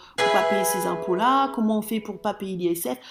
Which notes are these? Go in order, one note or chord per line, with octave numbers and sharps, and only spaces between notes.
G#4 B4 E5 G#5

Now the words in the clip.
pour pas payer ces impôts là, comment on fait pour pas payer l'ISF.